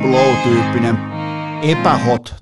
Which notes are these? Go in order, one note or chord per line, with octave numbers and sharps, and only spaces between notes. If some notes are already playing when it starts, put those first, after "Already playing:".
Already playing: D#3 G#3 C4 D#4
G#4 C5
G#2 D#3 C4 D#4
D#3 A#3 D#4
A#2 F3 G#3 C4 F4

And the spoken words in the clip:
blow-tyyppinen epähot